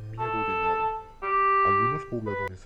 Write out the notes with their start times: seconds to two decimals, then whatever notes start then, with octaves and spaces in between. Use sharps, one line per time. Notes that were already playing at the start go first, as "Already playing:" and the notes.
0.19 A4
1.22 G4
2.26 B4